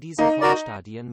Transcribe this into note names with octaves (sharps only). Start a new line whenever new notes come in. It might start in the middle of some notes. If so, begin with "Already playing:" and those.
A#3 D#4
F#4 A#4 D5